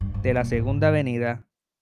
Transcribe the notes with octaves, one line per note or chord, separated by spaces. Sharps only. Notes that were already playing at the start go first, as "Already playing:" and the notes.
G2
G#2
A#2
A#2
G#2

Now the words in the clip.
de la segunda venida.